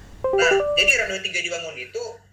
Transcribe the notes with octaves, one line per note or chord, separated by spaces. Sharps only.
C5
G4
B4
G4
D5